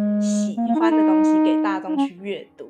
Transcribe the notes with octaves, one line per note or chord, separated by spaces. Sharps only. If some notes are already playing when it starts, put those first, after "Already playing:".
Already playing: G#3
A#3
A#3
D#4
E4
D#4
D#4
C#4